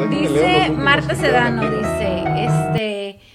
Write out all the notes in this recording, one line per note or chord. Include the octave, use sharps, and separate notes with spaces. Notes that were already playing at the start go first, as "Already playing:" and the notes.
Already playing: E3 C#4 D#4 G#4
C#2
C#2
E3
C#3
E3
C#2 F#4
C#2
C#3 D#5
E2 E5
F#1
D#3 F#5
D#3 E5